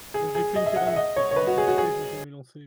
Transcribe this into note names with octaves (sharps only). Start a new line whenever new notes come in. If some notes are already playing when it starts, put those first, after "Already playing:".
G#4
G#4
D#5
E5
F#5
E5
D#5
C#5
C#5
B4
F#4
G#4
F#4
G#4